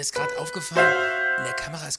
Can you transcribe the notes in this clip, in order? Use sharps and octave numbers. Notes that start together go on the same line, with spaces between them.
B4
F#4 C5 E5 F5